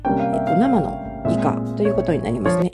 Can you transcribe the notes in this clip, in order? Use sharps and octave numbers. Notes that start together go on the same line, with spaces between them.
C3 G3 A#3 C#4 G5
F5
E5
F5
F5
A#2 G#3 C4 E5
C#5
F3 C#5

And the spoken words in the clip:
えっと、生のイカということになりますね。